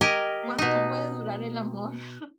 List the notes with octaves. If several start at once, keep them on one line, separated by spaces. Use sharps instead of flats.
G4 A#4 D#5 G#5
B2 D#4